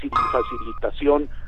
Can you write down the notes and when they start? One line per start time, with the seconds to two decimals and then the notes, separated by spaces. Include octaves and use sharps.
0.13 C6
0.16 D#6
0.19 D6